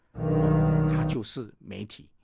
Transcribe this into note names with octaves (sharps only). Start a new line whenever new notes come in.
B1 G2 D#3